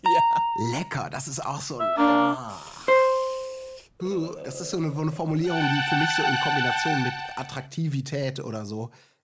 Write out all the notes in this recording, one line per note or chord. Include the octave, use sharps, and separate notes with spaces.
A#5
E5
A#3 D4
C5
F#5 G5 A5 F#6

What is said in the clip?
ja. Lecker, das ist auch so ein. Oh. Das ist so eine, Formulierung, die für mich so in Kombination mit Attraktivität oder so,